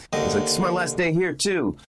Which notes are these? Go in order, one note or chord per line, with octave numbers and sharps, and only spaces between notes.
D#2 D3 D#5